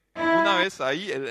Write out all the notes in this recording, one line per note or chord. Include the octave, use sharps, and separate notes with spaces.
E4